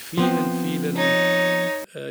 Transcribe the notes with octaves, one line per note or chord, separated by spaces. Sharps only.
F3 B3 C4
D#4 C#5